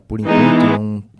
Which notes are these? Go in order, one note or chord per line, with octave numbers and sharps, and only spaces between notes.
E3 G#3 B3 D#4